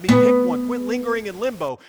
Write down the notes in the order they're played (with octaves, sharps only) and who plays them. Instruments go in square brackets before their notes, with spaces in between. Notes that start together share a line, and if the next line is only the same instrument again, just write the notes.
[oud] B3